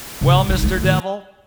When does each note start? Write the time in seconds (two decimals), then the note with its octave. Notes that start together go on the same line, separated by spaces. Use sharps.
0.21 C#3
0.36 G3
0.49 D#4
0.64 A3
0.83 D#3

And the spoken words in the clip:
Well, Mr. Devil,